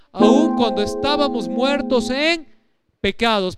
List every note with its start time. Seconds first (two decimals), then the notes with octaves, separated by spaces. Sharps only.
0.20 A3 B3 E4 G#4 C5 G5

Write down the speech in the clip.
aun cuando estábamos muertos en pecados.